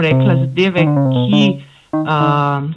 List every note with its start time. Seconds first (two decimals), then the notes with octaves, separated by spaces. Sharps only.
0.11 C3
0.78 D#3
0.87 D3
0.96 C#3
1.05 C3
1.16 B2
1.33 D3
1.41 C#3
1.93 D#3
2.20 D#3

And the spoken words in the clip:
rekla, zadeve, ki uh,